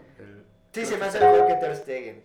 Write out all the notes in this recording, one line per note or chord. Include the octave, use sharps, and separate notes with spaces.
G#4 F#5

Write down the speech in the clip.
El- Sí, se me hace mejor que Ter Stegen.